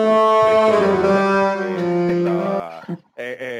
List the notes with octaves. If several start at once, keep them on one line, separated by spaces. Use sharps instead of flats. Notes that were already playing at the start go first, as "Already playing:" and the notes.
Already playing: A3
G#3
G3
F#3
G3
F#3
F3
G3